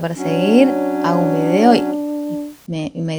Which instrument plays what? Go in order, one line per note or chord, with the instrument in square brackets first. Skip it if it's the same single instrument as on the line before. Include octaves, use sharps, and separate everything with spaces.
[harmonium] F#3 C#4 [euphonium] D4